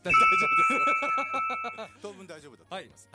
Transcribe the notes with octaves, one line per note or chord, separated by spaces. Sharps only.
E6 C#7 D7 E7